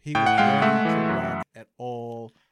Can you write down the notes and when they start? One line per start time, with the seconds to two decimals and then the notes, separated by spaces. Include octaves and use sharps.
0.15 A2 G5
0.26 F#5
0.38 G#3 F5 G5
0.62 A3 E5 F#5
0.85 E3
1.09 F#2